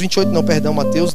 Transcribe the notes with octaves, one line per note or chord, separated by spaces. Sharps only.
A2 G#3 B3 D5
C5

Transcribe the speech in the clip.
28, não, perdão, Mateus